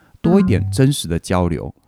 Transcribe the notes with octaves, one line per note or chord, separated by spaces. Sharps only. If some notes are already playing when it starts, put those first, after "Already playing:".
A3
G#3
F#3
G2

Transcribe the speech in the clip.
多一点真实的交流，